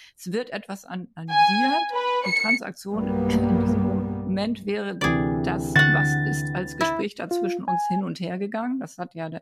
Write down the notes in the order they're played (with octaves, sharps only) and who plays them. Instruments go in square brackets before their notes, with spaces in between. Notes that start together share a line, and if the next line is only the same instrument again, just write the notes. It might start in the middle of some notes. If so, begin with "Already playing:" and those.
[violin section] G#5
B4
C#7
[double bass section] B1 G2 F#3 G3 A#3 B3
[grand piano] D2 C3 E3 [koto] G#4 D5
[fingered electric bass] D3 [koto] F#4 F#5 [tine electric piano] A6
[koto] E4
[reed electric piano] F4
G#5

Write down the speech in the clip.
es wird etwas analysiert, die Transaktion in diesem Moment wäre das, was ist als Gespräch dazwischen uns hin und her gegangen, das hat ja der